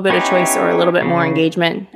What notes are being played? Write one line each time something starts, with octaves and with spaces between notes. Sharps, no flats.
B3 C#4 D#4 E4 G4
C#3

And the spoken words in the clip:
bit of choice or a little bit more engagement.